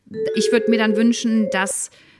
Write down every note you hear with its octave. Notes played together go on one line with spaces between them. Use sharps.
A4
F#4
G#4
C5
C#5
C5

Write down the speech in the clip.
ich würde mir dann wünschen, dass